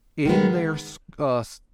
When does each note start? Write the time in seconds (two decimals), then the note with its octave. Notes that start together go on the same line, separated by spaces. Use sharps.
0.26 D#3 G#3 B3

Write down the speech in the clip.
in their uh,